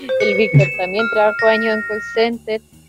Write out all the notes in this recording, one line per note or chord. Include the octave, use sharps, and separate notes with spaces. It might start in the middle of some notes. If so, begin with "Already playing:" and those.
C5
B4 C#7
E7
F6
A#6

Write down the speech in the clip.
el Víctor también trabajó años en call center,